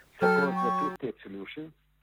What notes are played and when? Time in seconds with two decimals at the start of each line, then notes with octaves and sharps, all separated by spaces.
0.22 F#3 A4 G5 F6
0.56 C#6